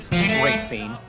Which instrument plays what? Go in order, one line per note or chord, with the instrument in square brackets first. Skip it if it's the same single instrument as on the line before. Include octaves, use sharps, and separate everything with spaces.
[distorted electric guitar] F3
G3
A3